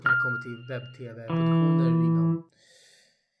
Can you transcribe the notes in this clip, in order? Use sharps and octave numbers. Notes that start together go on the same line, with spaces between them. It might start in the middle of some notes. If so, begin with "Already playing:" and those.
F6
E3